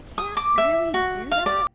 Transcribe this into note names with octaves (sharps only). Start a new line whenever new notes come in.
D#6
D6
E5
F#4
F5
D5